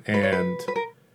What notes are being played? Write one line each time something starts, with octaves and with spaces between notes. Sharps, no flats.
B4
C#5
B4
B4
A#4